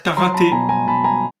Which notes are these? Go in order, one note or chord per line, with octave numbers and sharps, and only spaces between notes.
F#3 A#5 C6
A5 B5
B2 G#5 A#5
G#5 A#5
B2 A5 B5
G#5 A#5